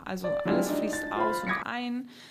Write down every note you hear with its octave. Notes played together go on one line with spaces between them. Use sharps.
D5
F#3 G#3 D4 E4 F4 G4
D4 D#4
A6
F4 C5 B5
D6 D#6 G#6 A#6 B6 C#7